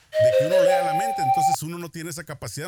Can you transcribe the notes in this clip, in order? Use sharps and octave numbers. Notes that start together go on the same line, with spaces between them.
D#5
C5
C#5
G5